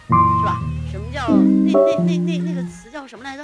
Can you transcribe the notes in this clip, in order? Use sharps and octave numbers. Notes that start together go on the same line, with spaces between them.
F#2 A#2 E3 C6 D6
D#2 A#2
G3 C4 D#4
D4 G4 C#5 E5
F3